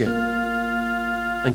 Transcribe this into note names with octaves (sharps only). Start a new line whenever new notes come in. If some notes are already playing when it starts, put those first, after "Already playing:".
A#3 F4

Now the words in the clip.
it and